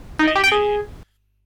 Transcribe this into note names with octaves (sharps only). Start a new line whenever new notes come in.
D#4
D#5
G4
G5
G#4